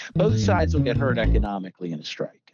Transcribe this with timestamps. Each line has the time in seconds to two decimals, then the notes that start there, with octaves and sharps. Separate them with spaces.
0.15 E3
0.29 A2
0.43 G2
0.58 E2
0.77 C#3
0.95 A#2
1.09 F3
1.24 A1